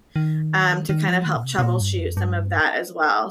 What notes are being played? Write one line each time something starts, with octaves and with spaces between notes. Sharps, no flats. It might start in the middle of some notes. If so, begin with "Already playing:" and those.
D#3
D#3
F3
D#3
A#2
C3
C3
A#2
G2
F2
G2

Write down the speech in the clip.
um, to kind of help troubleshoot some of that as well.